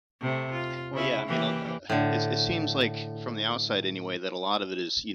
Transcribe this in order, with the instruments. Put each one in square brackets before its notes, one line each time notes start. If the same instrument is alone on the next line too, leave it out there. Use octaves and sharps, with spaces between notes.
[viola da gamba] C3 A3
F4
C#3 E4
E3 A#3 G4
[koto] A2 D3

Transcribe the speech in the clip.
Well, yeah, I mean, uh, it, it seems like from the outside anyway that a lot of it is, you